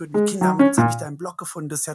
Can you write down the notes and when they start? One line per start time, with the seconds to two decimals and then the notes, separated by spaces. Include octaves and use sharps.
0.14 G#3
0.41 F#3
0.59 C#4
0.78 A#2